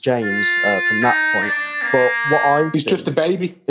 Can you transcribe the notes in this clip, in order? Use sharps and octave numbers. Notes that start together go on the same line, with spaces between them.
F4
D#4
D4
A#3